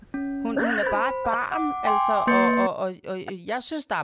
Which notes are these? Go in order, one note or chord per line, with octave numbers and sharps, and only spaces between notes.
C#4
C5 B5
F#5 D6
G5 G#5 C6 D6
A#3 B4 C6 G6 A6 C#7